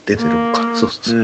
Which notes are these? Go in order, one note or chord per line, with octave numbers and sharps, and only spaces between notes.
A#3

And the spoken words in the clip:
出てるのか。そうそうそうう。